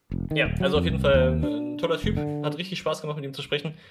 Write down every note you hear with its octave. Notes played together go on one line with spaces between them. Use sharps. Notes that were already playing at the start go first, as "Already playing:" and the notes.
F1
D#3
D#1
F#3
F2
C2
D#2
D4
F1
D3